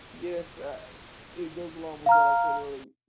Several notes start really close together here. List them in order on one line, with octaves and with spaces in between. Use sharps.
F5 A#5 F6